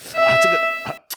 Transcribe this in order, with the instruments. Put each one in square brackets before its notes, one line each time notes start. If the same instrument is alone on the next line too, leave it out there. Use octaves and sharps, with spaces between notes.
[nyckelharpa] E5